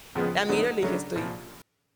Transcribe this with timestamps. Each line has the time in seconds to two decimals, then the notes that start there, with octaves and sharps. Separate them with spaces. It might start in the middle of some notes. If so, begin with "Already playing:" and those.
0.15 F2 C#3 F3 G#3 B3
0.49 D3 F#3 B3 D#4
0.83 C#3 F#3 A3 D4
1.16 C2 A#2 F3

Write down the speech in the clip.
la miro y le dije, estoy